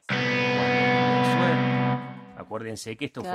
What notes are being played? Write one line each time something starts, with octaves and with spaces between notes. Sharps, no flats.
C2 B3